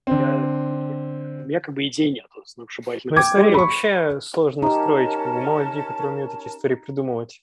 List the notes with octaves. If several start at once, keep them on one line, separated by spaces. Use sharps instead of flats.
D3 C4
G5 D6 G#6
B5 C#6
C#4 D#4 G4 A#4 A5 A#5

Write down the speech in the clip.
я, я у меня как бы идей нет сногсшибательных. Но истории, истории вообще сложно строить, как бы мало людей, которые умеют эти истории придумывать.